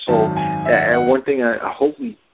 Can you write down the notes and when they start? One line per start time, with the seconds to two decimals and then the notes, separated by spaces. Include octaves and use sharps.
0.08 G#1 F#2 D#3 F#3 A5
0.37 G#5
0.65 E5
0.72 F#5
0.80 E5
0.94 F#5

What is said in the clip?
So, and one thing I, I hope we